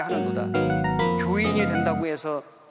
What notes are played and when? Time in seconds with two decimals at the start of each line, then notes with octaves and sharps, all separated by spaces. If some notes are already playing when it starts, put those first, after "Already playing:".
Already playing: F#5
0.09 G#2 F#3 A#3
0.54 G#1 G#2 D#3 F#3 B3 F5
0.70 F#5
0.84 A#5
0.99 F2 F3 A#3 B5
1.44 F#2 C#3 F3 G#3 B3 D#5
1.59 F5
1.75 F#5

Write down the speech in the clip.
하는도다. 교인이 된다고 해서